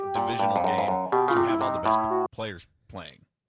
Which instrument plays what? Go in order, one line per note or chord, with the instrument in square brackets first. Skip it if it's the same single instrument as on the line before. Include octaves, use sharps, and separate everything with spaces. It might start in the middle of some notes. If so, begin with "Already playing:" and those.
Already playing: [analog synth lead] G4
[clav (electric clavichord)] A#2
G2
F2
F#2
F2
F#2
[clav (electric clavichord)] B2 [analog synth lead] G4
[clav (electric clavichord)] C#3 [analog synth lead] F4
[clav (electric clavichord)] C3
[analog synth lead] E4
[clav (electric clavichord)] C3 [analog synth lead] E4
[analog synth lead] D#4
[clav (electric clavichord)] A2 [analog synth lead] E4
[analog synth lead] F#4